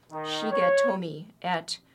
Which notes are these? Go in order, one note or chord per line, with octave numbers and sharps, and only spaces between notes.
D#3
C#5